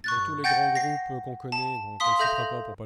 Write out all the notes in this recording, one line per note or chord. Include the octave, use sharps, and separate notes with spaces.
C#6 F#6 A6
F#5 G5 G6 A6 A#6 C#7
A#6 C7
A5
F5 C6 D#6 B6
A4 E5 G6 A#6 F7